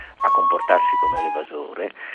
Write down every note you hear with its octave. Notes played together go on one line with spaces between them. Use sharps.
C#6
A#5
B5
G#5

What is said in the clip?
a comportarsi come l'evasore